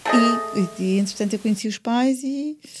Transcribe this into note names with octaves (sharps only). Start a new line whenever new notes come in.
A3 G#4 D#5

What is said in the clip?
E, e, e, entretanto, eu conheci os pais e